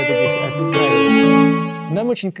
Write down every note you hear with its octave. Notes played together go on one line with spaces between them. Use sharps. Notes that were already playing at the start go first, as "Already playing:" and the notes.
Already playing: D4
B4
D3
D3
E4
C#4 A4
A4
A3
E3